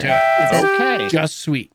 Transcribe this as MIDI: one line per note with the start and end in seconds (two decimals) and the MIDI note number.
0.08 0.61 76
0.08 0.61 79
0.61 1.08 67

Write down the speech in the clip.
to it. It's That's it. Okay. just sweet.